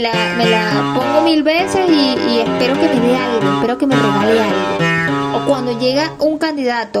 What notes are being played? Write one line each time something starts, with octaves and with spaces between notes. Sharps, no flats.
F3
F3
C#3
A#2
G2
G2
G2
F2
G2
F2
G2
C#3
C#3
G#2
G2
E3
C#3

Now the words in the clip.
la, me la pongo mil veces y, y espero que me dé algo, espero que me regale algo. O cuando llega un candidato